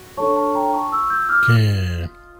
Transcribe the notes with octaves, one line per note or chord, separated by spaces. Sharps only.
D4 A4 C#5 A5 C#6
A5 C#6
G5 A#5
A5 C#6
C#6 E6
E6 G6
D6 F6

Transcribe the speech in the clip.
Que